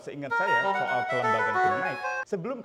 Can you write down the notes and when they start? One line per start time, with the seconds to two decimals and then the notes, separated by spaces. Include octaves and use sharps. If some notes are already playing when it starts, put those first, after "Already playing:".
0.31 A#4
0.47 A#5
0.63 G3
0.74 F#5
0.87 F#5
1.09 E5
1.23 A4
1.38 B4
1.54 F#4
1.71 C#5
1.84 G#5
2.03 C5